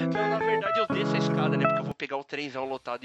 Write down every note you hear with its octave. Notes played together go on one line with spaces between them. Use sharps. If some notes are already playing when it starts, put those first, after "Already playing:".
Already playing: E3 C4
G#4
A4
E5
C#3 E3 G#3 C#4
E5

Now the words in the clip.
Não, na verdade eu desço a escada, né? Porque eu vou pegar o trenzão lotado.